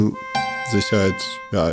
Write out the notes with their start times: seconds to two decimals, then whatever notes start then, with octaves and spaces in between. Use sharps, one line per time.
0.13 C5
0.35 G5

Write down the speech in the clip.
hm. sich halt, ja,